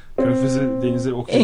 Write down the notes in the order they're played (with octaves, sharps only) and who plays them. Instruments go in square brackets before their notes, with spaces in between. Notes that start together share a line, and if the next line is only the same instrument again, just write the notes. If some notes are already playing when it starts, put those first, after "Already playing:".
[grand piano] C4